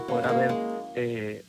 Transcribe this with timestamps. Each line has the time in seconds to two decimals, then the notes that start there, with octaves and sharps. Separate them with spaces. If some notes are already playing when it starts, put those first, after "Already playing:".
Already playing: E4 F#4 A#4
0.08 A#3 C#4
0.24 G#3
0.29 A#3
0.49 G#3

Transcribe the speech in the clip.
podrá ver eh,